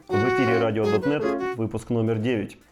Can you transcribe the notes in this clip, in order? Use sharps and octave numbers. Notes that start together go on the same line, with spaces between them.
F#3 F#4
C#4 F4
F#3 G#4
B4
A3 C#4 F4 G#4
F#4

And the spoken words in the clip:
В эфире Radio.net, выпуск номер 9.